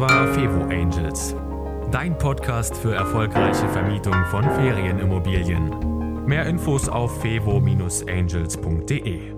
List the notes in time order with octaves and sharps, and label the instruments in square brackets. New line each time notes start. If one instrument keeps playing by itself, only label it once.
[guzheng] F#2 C#3 [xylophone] D#6 F6 D7
[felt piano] D4 D#6
F#1 F2 D#3 F#4 B4 F5
B5 C#6 F6 A6
C#2 C3 G3 G#5
F1
G#2
[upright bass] F2
A2
D#2
D#1
D3
C3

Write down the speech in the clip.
war Fevo Angels, dein Podcast für erfolgreiche Vermietung von Ferienimmobilien. Mehr Infos auf fevo-angels.de.